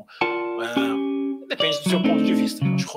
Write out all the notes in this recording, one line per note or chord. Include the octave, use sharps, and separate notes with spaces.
F4 A#4 D5 F#5 A5
C#4 G4 G#5
D5
F#3 E4
A3 C4 D4 D#4 A4
C#3 F#3